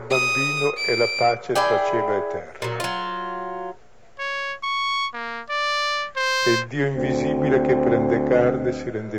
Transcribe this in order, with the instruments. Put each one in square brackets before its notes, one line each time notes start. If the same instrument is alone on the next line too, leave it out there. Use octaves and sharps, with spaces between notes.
[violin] D#6
D7
[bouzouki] E4 G#4 D5 G5
A#2 F#3
F#3 F4
[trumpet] C#5
C#6
A#3
D5
C5
[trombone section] D2 C4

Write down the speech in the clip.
bambino è la pace tra cielo e terra. E il Dio invisibile che prende carne si rende